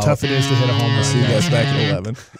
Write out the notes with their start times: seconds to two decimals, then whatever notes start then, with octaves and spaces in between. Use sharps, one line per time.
0.23 C#3
1.24 G#3
1.33 F#3
1.40 F3
1.50 D3
1.58 B2
1.64 C#3
1.77 D3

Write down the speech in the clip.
tough it is to hit a home I'll run. see you guys back at 11.